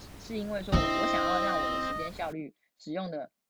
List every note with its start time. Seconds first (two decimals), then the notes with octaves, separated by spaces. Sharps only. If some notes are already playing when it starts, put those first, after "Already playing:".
0.72 C4 D4 E4 D#5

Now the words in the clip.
是因为说我我想要让我的时间效率使用的